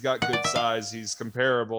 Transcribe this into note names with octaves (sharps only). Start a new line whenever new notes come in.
F#5
D5
E5
F5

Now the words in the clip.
got good size. He's comparable,